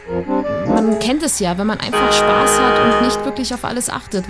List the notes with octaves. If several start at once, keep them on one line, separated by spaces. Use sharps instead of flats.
F2 F3 A#4
G3 C4 D4
D5
F#3 A#3 C4 D4 D#4
A3 G#4
B2 D#3 G#3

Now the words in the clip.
Man kennt es ja, wenn man einfach Spaß hat und nicht wirklich auf alles achtet,